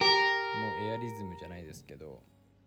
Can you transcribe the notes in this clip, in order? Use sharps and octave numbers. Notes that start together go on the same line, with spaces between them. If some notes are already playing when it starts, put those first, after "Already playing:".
G4 A#4